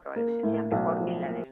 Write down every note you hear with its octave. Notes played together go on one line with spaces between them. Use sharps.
A#3
A2
B1
F3
A#3